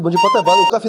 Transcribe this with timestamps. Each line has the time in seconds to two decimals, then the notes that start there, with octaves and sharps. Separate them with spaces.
0.16 A#5
0.25 C6
0.35 A#5
0.45 A#5